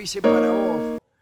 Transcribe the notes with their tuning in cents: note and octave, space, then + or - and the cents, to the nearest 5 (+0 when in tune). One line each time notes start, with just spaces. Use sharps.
A#3 +0 D#4 +0 C#5 +0